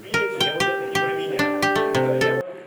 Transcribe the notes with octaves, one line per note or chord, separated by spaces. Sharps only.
A#4
G5
G4
G4
D4
G4
A3
C3
A4